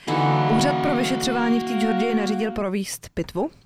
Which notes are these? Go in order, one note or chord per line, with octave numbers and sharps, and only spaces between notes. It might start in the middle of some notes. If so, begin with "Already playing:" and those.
D3 E3 A#3 D#4 F#4 F#5